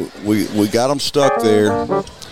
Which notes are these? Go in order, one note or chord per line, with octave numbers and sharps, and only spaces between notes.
G#4 C#5 D5 G5
A#3
A#3 D4
D3 F#3 G3 G4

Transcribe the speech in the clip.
we we got them stuck there